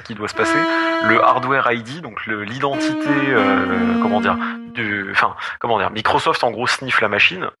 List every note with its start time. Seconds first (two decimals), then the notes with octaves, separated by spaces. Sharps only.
0.37 E4
2.73 D#4
3.05 D4
3.37 C4
3.68 A#3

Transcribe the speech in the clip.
qui doit se passer. Le hardware ID donc l'identité euh, comment dire de enfin comment dire Microsoft en gros sniffe la machine.